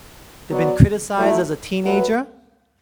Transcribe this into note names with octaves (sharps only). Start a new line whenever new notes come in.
F#3 B3 F#4 D5
F#3 A3 E4
F#3 A3 F#4 B4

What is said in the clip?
they've been criticized as a teenager,